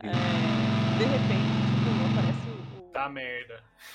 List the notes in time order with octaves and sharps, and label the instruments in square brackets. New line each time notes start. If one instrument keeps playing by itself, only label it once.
[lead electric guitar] C2 A2